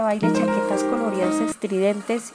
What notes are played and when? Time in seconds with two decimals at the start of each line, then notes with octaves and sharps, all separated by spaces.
0.22 F3 G#3 D#4 A#4
0.35 C5
0.48 A#4
0.72 G4
1.23 D#4